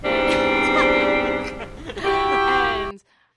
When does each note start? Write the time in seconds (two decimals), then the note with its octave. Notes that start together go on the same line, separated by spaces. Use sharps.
0.04 E2 G#2 G3 C4 D4
2.04 E4 F#4 G4